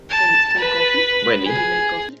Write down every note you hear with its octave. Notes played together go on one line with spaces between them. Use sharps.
A5
B4
G#4